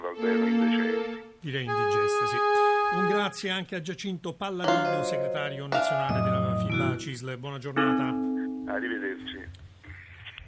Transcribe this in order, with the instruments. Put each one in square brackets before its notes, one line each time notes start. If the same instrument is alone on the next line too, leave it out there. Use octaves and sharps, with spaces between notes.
[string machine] A#3 A4
[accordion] G#4 G#5
[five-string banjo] F#3 F4 [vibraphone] D4
[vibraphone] C5 D#5
[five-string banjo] D4 F5 [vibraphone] E5 G#5
[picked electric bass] F2 A2 F#3 [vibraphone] D#5 D#6
[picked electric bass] G2 B2 E3 [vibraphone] A3 E4 F#4
[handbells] C4 D#4 A4